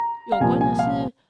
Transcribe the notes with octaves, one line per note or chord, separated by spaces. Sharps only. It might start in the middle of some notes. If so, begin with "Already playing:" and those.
Already playing: A#5
F5
C2 A#2 F3 G#5
G#5
F5